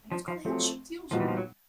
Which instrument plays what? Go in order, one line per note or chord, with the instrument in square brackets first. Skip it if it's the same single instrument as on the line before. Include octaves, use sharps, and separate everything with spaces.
[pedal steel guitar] F3
F3
[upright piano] F3 A3 C4 [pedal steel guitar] F#3
[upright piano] A#2 G3 B3 D#4 F#4 [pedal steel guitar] F3
[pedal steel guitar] E3
F3
F#3